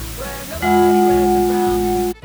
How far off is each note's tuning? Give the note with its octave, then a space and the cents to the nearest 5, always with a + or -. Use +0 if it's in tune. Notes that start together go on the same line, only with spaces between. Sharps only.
G#3 +0 F4 +20 F#5 +0